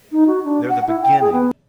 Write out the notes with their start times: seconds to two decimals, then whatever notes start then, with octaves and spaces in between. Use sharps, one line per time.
0.12 D#4
0.27 F#4
0.44 D4
0.69 F#5
0.88 E4
1.02 G5
1.21 G#4
1.32 B3